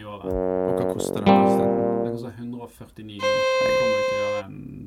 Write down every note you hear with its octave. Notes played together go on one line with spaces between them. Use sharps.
F#2
F#1
A#2 G3 A#3 C4
C5